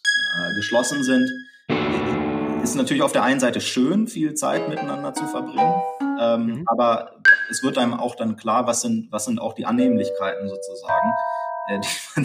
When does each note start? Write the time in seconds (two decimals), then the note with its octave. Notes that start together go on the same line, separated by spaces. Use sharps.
0.05 G#6
1.70 A3 A#3 F#4 A4
4.53 E4 G#4 C#5 D#5
4.76 C5 C#5 G5
5.16 D#4 F#5
5.57 B4 D#5 G5 B5
6.00 C#4
7.25 G6 G#6
9.77 B4 D5
10.88 E5 F5 A#5 B5 G6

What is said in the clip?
äh, geschlossen sind, mhm. ist natürlich auf der einen Seite schön, viel Zeit miteinander zu verbringen, ähm, mhm. aber es wird einem auch dann klar, was sind, was sind auch die Annehmlichkeiten sozusagen, äh, die man